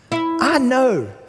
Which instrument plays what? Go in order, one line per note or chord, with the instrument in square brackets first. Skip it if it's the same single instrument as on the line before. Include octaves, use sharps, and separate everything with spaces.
[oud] E4